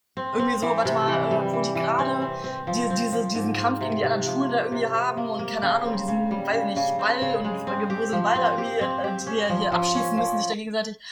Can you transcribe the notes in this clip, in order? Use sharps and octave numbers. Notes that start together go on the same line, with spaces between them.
C4
C4
E3
C3
E3
G3
E3
E3
C4
C4
C4
F3
C4
F3
G#2
C4
C3
C3
F3
A#3
C3
C3
A#3
A#3
C#3
C4
C#3
G3
C#3
C#3
C4
C#3
G#3
C4
G4
F3
C4
G4
C4
G4
C#4
F3
F3
C#4
F3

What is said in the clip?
irgendwie so, warte mal, äh, wo die gerade die, diese, diesen Kampf gegen die anderen Schulen da irgendwie haben und keine Ahnung, mit diesem, weiß ich nicht, Ball und wo sie den Ball da irgendwie äh, hier, hier abschießen müssen, sich da gegenseitig.